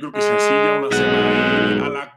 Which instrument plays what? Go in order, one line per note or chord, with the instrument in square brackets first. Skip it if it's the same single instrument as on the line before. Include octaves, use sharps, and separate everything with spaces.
[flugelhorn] G#3 [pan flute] G#4
[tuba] B1 [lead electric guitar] G#2 F#5 [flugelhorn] G#3